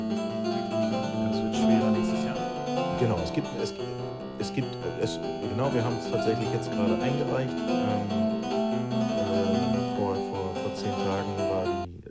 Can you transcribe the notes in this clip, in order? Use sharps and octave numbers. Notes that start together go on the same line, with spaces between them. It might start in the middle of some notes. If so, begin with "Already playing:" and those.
Already playing: A2
G3
E4
A2
F4
G3
A2 E4
D4
G3 C4
D4
A2
G3
D2 B3
A3
B3
D2
C4
F3
A3
D3
D2 B3
D2
B3
F3 C4
D3
C2 D4
C2
D4
G3
B2
C2
C2
G3
B2
E2
E2
G3
B2
E2 D4
E4
D4
E2
G4
G3
E4
F4
B2
A4
E2 G4
E2
A3
F3
B3
D3
E2
E2
A3
F3 B3
D3
C2 A3
C2
B3
G3 A3
B2
C2 A3
B3
C2 A3
B3
A3
G3 B3
A3
B2 B3
A3
G2 B3
G2
G3
D3
G2 C4
G2
B3
C4
G3 B3
D4
D3
G2 E4
G2
F4